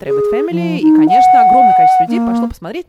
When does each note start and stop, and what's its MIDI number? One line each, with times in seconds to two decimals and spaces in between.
0.06 0.45 68
0.50 0.79 53
0.81 1.06 63
1.08 2.01 78
2.07 2.45 58